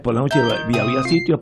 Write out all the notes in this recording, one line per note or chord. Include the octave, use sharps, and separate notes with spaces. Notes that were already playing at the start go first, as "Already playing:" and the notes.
E5 A#5 G6
D#3
C3 A3 C4 D#6
F4 C7